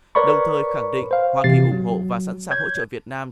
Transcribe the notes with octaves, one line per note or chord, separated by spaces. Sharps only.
A#4 B4 C#5 D5 B5 C#6
C5 F5
C3 E3 A6 C7
F#3
C#5 G6 G#6